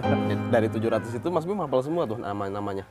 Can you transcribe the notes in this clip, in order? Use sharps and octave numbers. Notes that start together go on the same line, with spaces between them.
G#2 B2 G#3 C4 G5